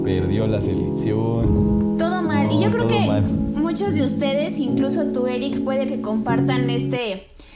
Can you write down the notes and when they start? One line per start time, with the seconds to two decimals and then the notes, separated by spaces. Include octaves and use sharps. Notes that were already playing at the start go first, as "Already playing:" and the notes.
Already playing: C#3 E3 G#3 D#4 F#4
0.62 C#3 E3 G#3 D#4 F#4
1.43 G#2 E3 G#3 D#4
2.24 G#2 E3 G#3 D#4
3.05 G#2 E3 A3 C#4
3.86 G#2 E3 A3 C#4
4.67 B2 A3 C#4 F#4
5.47 B2 A3 C#4 F#4
6.28 C#2 C#3 F#3 C#4 F#4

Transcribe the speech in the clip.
Perdió la selección. todo mal. No, y yo creo que mal. muchos de ustedes, incluso tú, Eric, puede que compartan este,